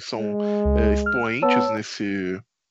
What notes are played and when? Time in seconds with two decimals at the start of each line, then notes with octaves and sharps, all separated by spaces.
0.17 G#3
0.65 C#2
1.06 F6
1.42 B3 C#5 A5 E6